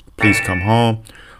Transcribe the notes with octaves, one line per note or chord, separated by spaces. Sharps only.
A6 A#6 C#7 D7 E7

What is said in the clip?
"Please Come Home,"